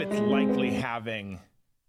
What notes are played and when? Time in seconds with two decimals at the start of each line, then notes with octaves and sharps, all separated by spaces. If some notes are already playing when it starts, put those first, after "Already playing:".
Already playing: G3
0.11 G#3
0.30 C4
0.49 B3